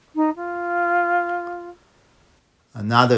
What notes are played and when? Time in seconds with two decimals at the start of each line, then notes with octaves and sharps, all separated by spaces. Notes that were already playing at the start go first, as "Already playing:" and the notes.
0.15 D#4
0.35 F4